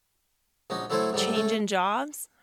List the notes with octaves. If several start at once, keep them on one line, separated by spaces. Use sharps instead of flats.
A#1 C#4 D#4 F#4
F#3 A3 E4 A4 C5 C#5
G#2 F#3 G3 A4
A3 C#4 A4